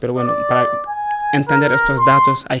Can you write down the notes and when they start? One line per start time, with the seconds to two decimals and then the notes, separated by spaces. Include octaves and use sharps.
0.18 D5
0.88 G#5
1.49 A#4
1.99 C6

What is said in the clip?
pero bueno, para entender estos datos hay